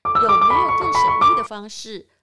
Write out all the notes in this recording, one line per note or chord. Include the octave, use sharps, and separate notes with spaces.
D6
E6
D6
D6
B5
C#6
C#6
C#6
B5
C#6
D6